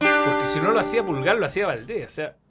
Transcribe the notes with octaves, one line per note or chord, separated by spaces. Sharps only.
D4 G4